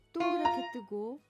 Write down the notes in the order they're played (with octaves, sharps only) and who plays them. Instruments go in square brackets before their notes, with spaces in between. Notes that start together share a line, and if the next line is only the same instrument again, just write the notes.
[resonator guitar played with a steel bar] F4
[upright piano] A#5